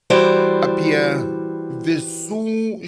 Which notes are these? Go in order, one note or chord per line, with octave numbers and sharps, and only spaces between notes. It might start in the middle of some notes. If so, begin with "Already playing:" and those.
E3 G3 E4 F#4 C5 D5